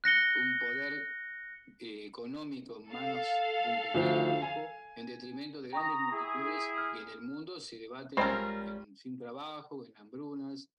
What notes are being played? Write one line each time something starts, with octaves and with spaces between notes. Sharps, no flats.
F#6 A#6 C#7 G7
A4 F5
D2 F3 C5
G#5
G5 A#5 C#6 D#6
E4 G#4
F6
A#1 G3 G#3 C4 C#4 F4 A#4